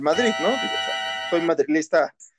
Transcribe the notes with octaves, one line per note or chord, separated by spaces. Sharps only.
E5 G5 A#5 F#6